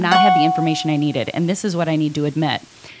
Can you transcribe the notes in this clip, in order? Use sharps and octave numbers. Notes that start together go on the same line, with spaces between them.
F#5 C#6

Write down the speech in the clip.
not have the information I needed, and this is what I need to admit.